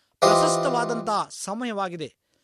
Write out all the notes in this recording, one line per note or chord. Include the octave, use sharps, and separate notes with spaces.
E3 F4 G4 C5 D#5